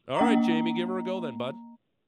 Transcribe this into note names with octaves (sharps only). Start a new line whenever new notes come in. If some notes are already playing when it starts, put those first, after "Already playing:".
A#3 D#5 A#5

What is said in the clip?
All right, Jamie, give her a go then, bud.